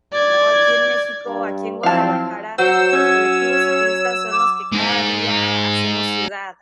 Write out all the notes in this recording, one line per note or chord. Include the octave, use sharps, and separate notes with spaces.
D5 G#6
G2
F3 F#3 C4 E4 F5 A5
F#3 C5 F#5 E6
C#4 G#6
C#5
D6
G#3 D#4